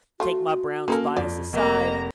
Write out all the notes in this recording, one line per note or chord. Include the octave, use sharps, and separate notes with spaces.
A3 F4 F#4
A#3 C#4 A4 A#4
F2 D5
F1 A#3 D#5 A#5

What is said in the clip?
take my Browns bias aside.